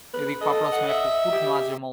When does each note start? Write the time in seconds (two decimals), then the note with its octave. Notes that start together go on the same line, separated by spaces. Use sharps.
0.14 B4
0.41 A4 D#5
0.72 F#5
0.88 E5
1.32 G4